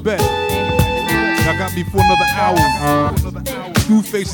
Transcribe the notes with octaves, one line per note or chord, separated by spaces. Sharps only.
G#4 B4 A5
E4 G4
G#5
G#3
A5
D3